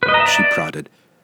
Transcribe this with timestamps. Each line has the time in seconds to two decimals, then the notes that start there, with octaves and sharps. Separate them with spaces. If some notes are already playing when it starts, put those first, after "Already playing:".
0.03 B4
0.08 D#5
0.14 A#5
0.20 E5
0.26 D5